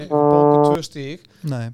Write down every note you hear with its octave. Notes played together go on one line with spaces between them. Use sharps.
D3